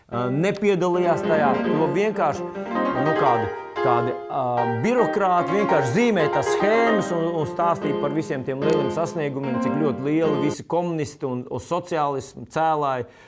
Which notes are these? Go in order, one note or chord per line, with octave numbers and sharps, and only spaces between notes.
G3
G3
F3
G3
F3 G#3
G3 A#3
G#3 C4
G3 A#3
F3 G#3
F3
G3
F3
G3
G3 A#3
F4
C4 D#4
C#4 F4
D#4 G4
D#4 G4
F4 G#4
G4 A#4
F4 G#4
G4 A#4
D#4 G4
C#4 F4
C#4 F4
C#4 F4
G4 A#4
F4 G#4
G4 A#4
F4 G#4
D#4 G4
C#4 F4
C4 D#4
G3
F3
G3
F3 G#3
F3 G#3
A#3
C4
G3 A#3
F3 G#3